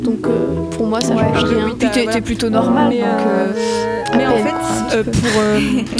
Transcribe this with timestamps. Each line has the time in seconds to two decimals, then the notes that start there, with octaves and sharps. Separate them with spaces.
0.23 E4 G4 G#4 B4
0.57 E4
1.01 E3 C4 G4
1.21 A1 D3 G3 G4 D#5 A5
1.35 E2 D#4 G#4 B4 D#6 F6
2.51 A#2 F#3 A#3 C4
2.98 F#3 B3 C#4
3.55 A#4
4.02 A2 C#3 G#5
4.37 E4 F#5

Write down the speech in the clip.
Donc, euh, pour moi, ça Ouais, change rien. oui, Puis t'es voilà. t'es plutôt normal, mais donc. euh, euh, à mais en fait, quoi, euh, pour, euh,